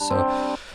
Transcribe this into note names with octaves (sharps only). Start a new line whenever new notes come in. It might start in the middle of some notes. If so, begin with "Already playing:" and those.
Already playing: G3 D4
C4